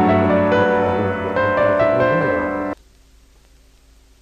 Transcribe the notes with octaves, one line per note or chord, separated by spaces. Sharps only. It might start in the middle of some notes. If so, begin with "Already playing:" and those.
Already playing: G2 F#3 A3 F#5
E5
D5
B4
C5
D5
E5
C5
C5